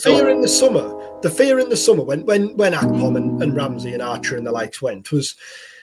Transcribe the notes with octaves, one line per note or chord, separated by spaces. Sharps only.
C4 D#4 G#4 B4 E5
B2 G3 A#3 D#4